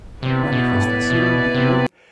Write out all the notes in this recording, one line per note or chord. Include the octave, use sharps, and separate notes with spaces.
C3 B3 E4 B4 D5
B2
G2
A2
B2
C3